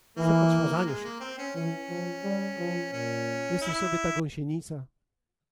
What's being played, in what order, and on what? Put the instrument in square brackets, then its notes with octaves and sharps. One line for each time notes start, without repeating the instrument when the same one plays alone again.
[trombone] E3 [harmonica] A#3
[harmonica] G#3
A#3
C4
C#4
[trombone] E3 [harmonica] C#4
[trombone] F3
G3
F3
[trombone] A#2 [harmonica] C#4
[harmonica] E4